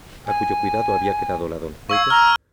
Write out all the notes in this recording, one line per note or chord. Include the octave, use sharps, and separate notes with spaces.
G#5
F5 C#6 E6 G#6
A#5 F6